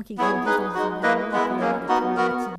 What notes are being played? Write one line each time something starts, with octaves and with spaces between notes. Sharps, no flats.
B3 E4 G#4 C#5
D#4 G#4 B4
G#3 D#4 F#4
A#3 E4 B4 D#5
G#3 B3 E4
F#3 A#3 C#4
B3 D#4 F#4
B3 F#4 A#4